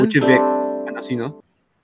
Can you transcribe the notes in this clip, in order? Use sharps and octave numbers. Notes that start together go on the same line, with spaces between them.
G3 A3 C4 D4